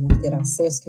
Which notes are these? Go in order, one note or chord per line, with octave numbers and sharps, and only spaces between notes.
D#3